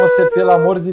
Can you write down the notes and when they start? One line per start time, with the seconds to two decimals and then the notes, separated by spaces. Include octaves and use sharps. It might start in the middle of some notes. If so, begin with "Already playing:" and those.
Already playing: B4
0.31 A#4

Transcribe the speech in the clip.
você, pelo amor de